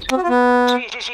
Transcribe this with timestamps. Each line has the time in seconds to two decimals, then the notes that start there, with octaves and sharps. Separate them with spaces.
0.11 C4
0.17 F#4
0.23 F4
0.29 B3